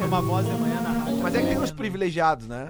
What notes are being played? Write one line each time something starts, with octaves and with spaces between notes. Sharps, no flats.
C3 E3 F#3 G4 C#6
A2
A3 A#3
G2 A#3 C#4
F#3 C4 C#4 D#4